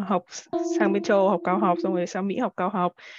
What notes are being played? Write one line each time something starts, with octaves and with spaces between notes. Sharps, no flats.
E4 F4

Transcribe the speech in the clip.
học sang bên châu học cao học xong rồi sang Mỹ học cao học.